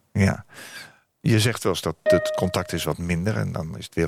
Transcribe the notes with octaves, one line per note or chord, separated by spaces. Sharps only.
D#5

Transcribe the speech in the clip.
Ja. Je zegt wel eens dat het contact is wat minder en dan is het weer